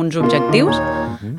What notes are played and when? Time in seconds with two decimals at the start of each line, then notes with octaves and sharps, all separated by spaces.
0.20 B2 A#3 F4
0.49 D3 D#4
0.67 D#2 A#2 D#4 C#5